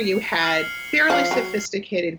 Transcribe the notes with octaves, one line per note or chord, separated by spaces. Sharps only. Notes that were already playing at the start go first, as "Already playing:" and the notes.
Already playing: G#6 C#7 F7
F6 C7 F#7
F3 F6 C7 F#7
F#3